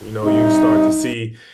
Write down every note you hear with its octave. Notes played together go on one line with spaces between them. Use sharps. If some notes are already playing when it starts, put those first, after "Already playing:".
C3 G3 D#4